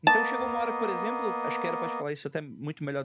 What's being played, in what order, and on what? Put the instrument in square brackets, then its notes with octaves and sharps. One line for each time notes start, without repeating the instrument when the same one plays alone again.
[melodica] A#3 B3 D#5 [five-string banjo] A5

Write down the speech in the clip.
Então chegou uma hora, por exemplo, acho que era pode falar isso até muito melhor